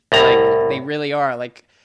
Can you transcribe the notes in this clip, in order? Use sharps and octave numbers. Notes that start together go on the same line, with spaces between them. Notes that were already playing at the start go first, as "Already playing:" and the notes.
C2 A2 A#5